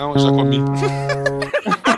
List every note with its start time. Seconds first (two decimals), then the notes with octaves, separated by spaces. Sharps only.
0.15 C#3